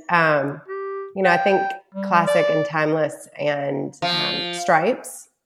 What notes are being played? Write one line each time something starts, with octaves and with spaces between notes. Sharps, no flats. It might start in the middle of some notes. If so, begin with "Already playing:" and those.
G4
G5
G3
D5
F3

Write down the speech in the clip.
yeah. um, you know, I think classic and timeless and um, stripes